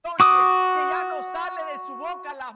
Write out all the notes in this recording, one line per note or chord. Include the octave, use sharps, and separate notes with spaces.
F#4 D6 D#6